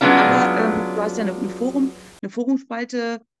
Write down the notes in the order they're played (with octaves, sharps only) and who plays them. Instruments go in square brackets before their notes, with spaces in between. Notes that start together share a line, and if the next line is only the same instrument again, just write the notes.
[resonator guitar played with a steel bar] F#3 G#3 B3 C#4 D4 F4